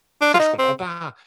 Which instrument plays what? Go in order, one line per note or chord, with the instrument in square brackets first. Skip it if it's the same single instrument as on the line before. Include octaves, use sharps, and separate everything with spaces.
[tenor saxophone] D4
F4
D#4
C4